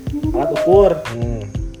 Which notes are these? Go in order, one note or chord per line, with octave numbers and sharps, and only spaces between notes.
D4
D#4
F4
E5
D#5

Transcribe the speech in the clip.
alat ukur Hmm.